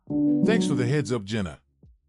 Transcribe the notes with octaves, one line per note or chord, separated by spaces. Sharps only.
D3
B3
F#3
D3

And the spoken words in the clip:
Thanks for the heads up, Jenna.